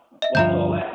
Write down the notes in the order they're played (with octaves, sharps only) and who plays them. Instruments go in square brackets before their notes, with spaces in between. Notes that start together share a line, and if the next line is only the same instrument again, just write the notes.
[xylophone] D#5 E5
[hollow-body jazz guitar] D2 G2 F3 [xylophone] E5 A#5 G6